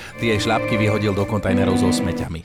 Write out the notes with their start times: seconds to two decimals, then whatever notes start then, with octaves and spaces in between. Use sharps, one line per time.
0.14 A2 D#3 D4 C5 D5
1.43 D#3 G3 B3 C4 D4 E4